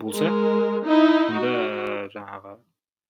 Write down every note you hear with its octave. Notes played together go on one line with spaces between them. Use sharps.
G#3 A#4
D#4 E4
F#4